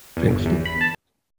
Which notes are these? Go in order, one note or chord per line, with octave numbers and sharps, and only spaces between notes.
E2
G1
E2
B5
A5